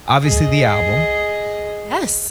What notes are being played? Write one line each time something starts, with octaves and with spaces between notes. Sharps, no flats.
G#4 D#5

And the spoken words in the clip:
Obviously, the album, yes.